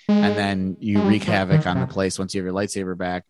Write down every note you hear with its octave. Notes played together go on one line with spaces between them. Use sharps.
G#3
G#3
G3
F3
D#3
C3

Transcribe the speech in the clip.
and then you wreak havoc on the place once you have your lightsaber back.